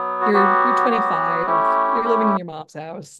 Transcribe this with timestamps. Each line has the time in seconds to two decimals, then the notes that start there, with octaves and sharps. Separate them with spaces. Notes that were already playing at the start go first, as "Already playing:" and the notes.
Already playing: F#3 B3
0.21 F#4
0.33 F#3 B3 F#4 G4
0.90 F#3 B3 F#4
1.46 A3 C#4 E4 G4
2.03 A3 C#4 E4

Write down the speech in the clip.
you're you're 25, you're living in your mom's house.